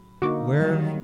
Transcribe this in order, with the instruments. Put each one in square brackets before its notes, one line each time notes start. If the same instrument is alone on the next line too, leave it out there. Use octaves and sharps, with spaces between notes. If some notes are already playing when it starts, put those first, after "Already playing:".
[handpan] D3 A#3 D#4 [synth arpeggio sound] F#4 C#6 D6
[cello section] D#3 [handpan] F#3 G3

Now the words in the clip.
where